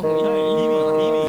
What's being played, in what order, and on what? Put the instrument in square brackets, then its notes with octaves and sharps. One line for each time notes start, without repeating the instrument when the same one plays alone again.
[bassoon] D#3